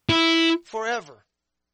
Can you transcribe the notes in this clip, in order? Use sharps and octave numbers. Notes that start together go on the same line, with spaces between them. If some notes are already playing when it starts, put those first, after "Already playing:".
E4